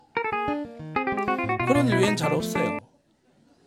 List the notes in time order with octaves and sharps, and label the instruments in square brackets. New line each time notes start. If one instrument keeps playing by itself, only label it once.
[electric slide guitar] A#4
A4
[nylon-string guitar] A#3 [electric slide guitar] G#4
[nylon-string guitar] D4
A#3
D#3
[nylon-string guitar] C4 [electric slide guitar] G#4
[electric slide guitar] G4
[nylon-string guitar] G#3
[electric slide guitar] G4
[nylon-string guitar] C4 [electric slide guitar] F#4
[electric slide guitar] F4
[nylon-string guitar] A2
[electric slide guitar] F#4
[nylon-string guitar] B2 [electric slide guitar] F4
[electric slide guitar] F#4
[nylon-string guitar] B2 [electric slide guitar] F4
[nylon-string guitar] G#3 [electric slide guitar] E4
[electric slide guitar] D4
[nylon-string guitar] B2 [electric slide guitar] D#4
[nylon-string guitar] F3 [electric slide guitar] D4
[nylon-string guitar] A3
[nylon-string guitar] F3 [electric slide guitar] D4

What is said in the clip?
그런 일 외엔 잘 없어요.